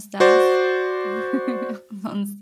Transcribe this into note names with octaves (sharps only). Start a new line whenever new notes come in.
F#4 C5 D5